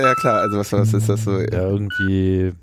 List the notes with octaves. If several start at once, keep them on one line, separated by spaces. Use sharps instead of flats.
E6
A2
F#6